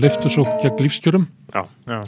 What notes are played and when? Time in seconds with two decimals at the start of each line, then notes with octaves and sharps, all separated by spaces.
0.03 G#3 A#3
0.44 A3 D#4